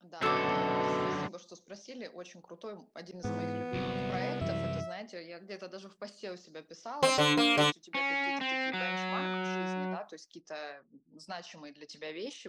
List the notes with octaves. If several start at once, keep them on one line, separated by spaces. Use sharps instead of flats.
F#2 B2 D3 F#4 A4 C#5 D6
G#2 E3 B3
G1 C2 F#3 C4
F#2 E3 E5
C4
D3
A#3
D3
C#4
C4
F#3